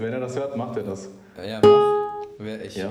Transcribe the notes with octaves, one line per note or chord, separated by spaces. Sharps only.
G#4